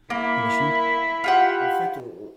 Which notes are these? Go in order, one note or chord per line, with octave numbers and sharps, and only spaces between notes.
A#3 E4
F4 G4 F#5